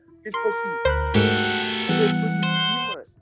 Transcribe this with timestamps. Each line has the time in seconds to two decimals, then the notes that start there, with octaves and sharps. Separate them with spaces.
0.34 A#4 C6
0.85 D2 C5 B5 F#6
1.15 G#2 A3 F#4 G4 A4 A#4 F#5
1.89 E3 G3 B3 F#5
2.43 C5